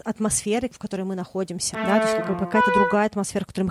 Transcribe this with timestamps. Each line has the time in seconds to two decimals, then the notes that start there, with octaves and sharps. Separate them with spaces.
1.74 A3
2.19 F3
2.52 B4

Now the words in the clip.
атмосферы, в которой мы находимся, да, то есть как какая-то другая атмосфера, в которой мы